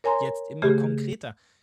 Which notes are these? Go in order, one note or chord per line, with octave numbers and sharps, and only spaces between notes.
A#4 C#5 G#5 A#5 C6
C#3 A3 G4 G#4